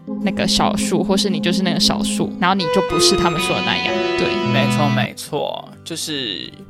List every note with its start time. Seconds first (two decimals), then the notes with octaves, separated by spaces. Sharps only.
0.07 G#3 C4
2.59 B4
2.90 F4 A4 D#6
3.38 F#3 B3
3.86 F4 F#4 C#5 E5
4.43 B2 G#3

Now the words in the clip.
那个少数，或是你就是那个少数，然后你就不是他们说的那样，对。没错没错，就是